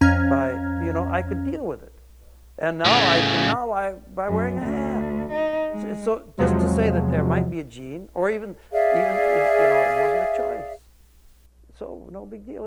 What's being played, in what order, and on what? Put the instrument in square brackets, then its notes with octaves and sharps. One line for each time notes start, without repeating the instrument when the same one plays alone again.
[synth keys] F2 C#4 F5 A#5 F6 G#6
[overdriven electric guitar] A2 C#3
[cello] F#2
D2
D#4
G#3
[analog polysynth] E2 C3 F3 F#3 G#3
[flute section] G#4 D5 E5 F5